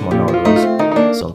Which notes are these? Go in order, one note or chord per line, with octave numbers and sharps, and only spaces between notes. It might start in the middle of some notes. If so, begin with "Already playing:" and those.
Already playing: D3
A#2 G4
F3
F4
A3 D#4
F4
C4
D#3 D#4
D#4
A#3 D4